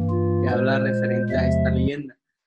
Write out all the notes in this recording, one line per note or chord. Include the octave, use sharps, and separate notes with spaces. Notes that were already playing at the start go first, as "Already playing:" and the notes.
Already playing: G2 E3 A#3
F4
A#2 G#3 C5
E2 C3 F3 G#3 E5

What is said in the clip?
que habla referente a esta leyenda.